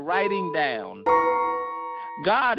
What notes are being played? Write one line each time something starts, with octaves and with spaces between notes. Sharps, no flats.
A4 B5
E4 B4 F#5 A#5 C#6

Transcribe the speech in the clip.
writing down God